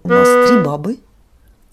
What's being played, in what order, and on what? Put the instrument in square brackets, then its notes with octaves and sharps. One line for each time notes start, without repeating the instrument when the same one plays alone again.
[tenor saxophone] B3